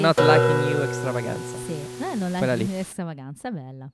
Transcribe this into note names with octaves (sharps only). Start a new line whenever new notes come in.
B2 A#4 B4 C#5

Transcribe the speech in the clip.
Not Liking You Extravaganza. Sì, eh, non la Quella lì. extravaganza, bella.